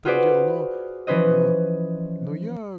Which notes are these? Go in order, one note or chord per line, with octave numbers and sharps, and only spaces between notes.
F4 F#4 G#4 B4 C5 D5
E3 F3 C#4 B4 C5 D#5